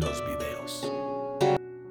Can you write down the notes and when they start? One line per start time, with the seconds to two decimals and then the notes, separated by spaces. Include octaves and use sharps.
0.02 D5 E5
0.40 C#5
0.83 C#4 G#4
1.41 C#3 F#3 G3 F#4